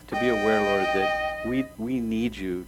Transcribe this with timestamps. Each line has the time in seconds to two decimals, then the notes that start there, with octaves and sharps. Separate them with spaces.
0.13 D#5 G5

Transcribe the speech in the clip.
To be aware, Lord, that we, we need you.